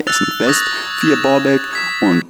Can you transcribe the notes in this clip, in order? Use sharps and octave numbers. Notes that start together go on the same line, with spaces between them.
E6 F#6 A6 F7
C#6 D#6 E6 G#6 A#6 F7
G#6 E7
G#6 B6 E7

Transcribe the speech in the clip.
Essen West, 4 Borbeck und